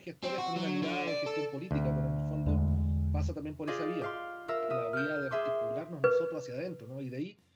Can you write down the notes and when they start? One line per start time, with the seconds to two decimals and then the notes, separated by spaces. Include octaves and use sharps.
0.24 C4
0.38 F#4
0.56 F#3
0.83 D3
1.07 D5
1.26 A4
1.71 D2
2.46 E2 D3 G#3
3.67 F4 G4 G#4 D5 D#5 F5
4.01 G4 F5 C6
4.48 F4 A#4 E5 E6
4.70 E5 D#6
4.93 F6 G6
5.31 G#4 E5 C6 D6
6.04 B4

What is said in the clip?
gestores con una mirada de gestión política, pero en el fondo pasa también por esa vía, la vía de articularnos nosotros hacia adentro, ¿no? Y de ahí